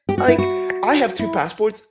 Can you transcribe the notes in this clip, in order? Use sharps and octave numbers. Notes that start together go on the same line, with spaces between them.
G4
F#4
E4
F#4
E4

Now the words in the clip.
like I have two passports.